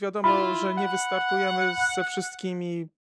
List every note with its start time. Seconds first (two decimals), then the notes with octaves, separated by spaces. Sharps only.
0.24 E4 F4 B5
0.77 F#5